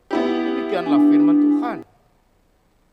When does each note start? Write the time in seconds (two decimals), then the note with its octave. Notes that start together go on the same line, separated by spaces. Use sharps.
0.11 B3 E4 G4
0.86 D4 G#5